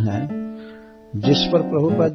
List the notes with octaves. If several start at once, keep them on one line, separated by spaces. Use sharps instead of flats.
D4 F5
A3
F#3 C4 D4 D#4 F4
A#2 D#3 F3 G#3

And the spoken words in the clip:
हैं, जिस पर प्रभुपाद